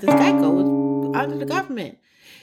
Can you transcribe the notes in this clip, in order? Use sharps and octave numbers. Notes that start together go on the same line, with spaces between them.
C#3 D4